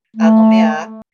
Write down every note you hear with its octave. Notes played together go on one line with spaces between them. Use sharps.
A3